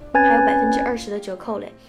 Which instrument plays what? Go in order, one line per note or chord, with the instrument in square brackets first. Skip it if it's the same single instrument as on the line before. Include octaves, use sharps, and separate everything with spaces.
[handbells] C4 C#4 B4 G#5 G#6 A6